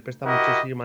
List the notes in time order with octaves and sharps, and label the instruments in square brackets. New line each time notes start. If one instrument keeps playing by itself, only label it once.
[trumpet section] E4 F#4 G4 A#4 D#5